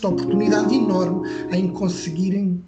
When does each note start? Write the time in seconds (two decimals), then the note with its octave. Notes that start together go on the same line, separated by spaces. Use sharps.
0.11 B2 G#3 C#4 F4
0.28 F4 G#4
0.46 D#4 F#4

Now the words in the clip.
de oportunidade enorme em conseguirem